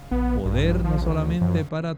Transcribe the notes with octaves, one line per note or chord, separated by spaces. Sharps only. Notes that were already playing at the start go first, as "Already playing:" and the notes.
A#1 B3
A#1 G2
F3
D2
F#2 F3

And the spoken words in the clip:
Poder no solamente para